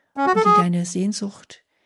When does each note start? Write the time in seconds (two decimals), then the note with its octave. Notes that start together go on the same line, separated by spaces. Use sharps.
0.17 C#4
0.26 F#4
0.36 A4
0.45 G#4